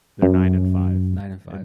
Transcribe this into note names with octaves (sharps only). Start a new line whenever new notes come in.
F#2